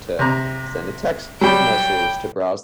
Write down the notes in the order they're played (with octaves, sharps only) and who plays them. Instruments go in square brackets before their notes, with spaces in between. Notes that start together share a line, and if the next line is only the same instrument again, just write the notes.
[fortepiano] C3 A#5
[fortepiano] F#3 G3 [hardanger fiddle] G5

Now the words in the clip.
to send a text message, to browse